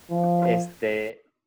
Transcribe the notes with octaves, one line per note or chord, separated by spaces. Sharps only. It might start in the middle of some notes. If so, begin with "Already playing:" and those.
F3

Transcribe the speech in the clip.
Este,